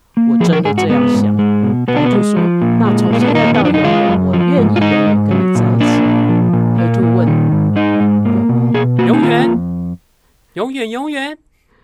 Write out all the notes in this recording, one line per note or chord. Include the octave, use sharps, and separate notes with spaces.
A#3
F3 G#4
A#4
G#2 G#4
F#4
G#3 B3
G#2
G#3
B2
B2 B3
D4
B3
G#3
F3
A#2
G#3
A#2 A#3
B3
D4
D#3 D#4
A#3
B3
F#2
D4
D#4
G#3 F4
F#2
F3
G#2
F4
G#3 D#4
G#2
F#3
A#2
A#3 D4
A#2
F3
A#2
A#3
A#2
D#3
G#2
G#3 D#4
G#2
A#3
B2
B2 G#4
A#3 F#4
D#4
D#3 F4
F2